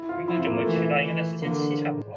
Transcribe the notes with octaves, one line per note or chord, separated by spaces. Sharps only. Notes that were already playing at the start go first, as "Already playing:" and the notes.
Already playing: E4
F4
F3 E4
C4
A#3
A3
E3
E3
D3 A#3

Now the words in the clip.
有可能整个渠道应该在四千七差不多。